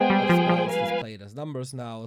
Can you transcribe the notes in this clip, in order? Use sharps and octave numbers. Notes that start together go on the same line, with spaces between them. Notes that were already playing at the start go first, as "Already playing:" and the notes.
Already playing: G#3 B3 G#4 C5 G5
G3
F3
F3
B4 F5 G#5